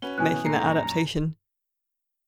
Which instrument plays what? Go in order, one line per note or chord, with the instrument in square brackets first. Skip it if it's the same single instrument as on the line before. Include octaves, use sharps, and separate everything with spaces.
[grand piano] C#4 F#4 B4 [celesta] G7
[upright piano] B2 E3 [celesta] G#5 F#6
[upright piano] D#2 A#2 [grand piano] A3 C7 C#7 [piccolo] A#5
[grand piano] F#2